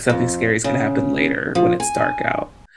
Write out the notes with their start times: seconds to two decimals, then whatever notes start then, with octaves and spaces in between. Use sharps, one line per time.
0.10 F2
0.64 C#3
1.55 F3
1.80 G#5